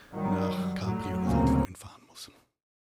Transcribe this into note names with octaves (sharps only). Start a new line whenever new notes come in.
D#3 F#3 G3
F#2
A2 F#3
D2 A#2 C#3 A#3 C4 C#4